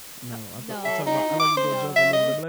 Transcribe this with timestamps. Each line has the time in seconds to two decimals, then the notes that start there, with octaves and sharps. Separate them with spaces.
0.85 E5
1.07 D#4
1.40 D6
1.57 C5
1.96 E5
2.13 D#5